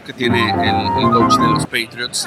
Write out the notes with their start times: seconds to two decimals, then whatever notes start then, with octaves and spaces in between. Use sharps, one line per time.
0.23 A#2
0.30 G2 A#5
0.39 C6
0.48 G5
0.54 F2 F5
0.66 G2 G5
0.84 A#5
0.95 C3
1.02 A#1 A#2 C6
1.11 D#6
1.20 C2 C3 C6
1.29 D#6
1.38 D#2 D#3 C6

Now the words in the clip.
que tiene el, el, coach de los Patriots.